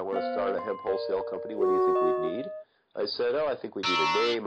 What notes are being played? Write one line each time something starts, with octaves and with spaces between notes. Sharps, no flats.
B3 C5 F5
C6
A#4 D5
F#4
D#5
D4 A#5 C#6 E6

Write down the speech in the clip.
want to start a hemp wholesale company. What do you think we'd need? I said, Oh, I think we need a name.